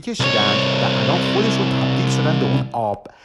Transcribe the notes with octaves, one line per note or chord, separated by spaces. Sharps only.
C2 C#5